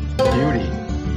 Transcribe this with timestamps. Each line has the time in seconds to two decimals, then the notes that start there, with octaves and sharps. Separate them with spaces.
0.19 C4
0.25 B3
0.31 A#3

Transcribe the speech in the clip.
beauty,